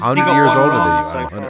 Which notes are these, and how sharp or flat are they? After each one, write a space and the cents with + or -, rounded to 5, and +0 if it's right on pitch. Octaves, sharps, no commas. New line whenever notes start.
D4 +35